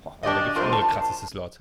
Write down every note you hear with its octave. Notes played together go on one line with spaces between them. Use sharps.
D4 G4 D5 D#5
F4 A#4 C5 D#5
A5